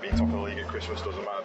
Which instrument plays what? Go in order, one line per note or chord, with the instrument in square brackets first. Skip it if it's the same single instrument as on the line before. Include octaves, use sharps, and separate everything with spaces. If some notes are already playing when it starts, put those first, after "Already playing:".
[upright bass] E2 A#3